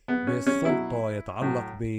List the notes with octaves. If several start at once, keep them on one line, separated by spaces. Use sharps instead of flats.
B3
C#4
C#4
B2 F#3 E4
A2 F#3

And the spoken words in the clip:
بالسلطة يتعلق ب...